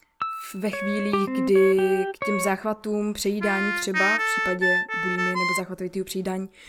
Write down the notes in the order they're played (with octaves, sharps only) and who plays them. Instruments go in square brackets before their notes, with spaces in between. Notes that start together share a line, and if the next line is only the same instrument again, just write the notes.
[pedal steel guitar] E6
C#5
G4
C4
C#5
G4
C#5
[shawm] F4
D#4
A4
A5
A4
A4
C6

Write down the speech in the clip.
ve chvílích, kdy k těm záchvatům přejídání třeba, v případě bulimy nebo záchvatovitého přejídání,